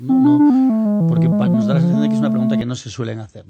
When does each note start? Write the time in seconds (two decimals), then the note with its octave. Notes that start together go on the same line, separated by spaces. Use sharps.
0.09 C4
0.25 D4
0.39 D4
0.50 B3
0.54 C4
0.69 A3
0.85 G#3
1.00 E3
1.16 E3
1.32 G#3
1.47 F3
1.54 A3
1.62 G#3
1.73 E3
1.83 F3
1.93 A3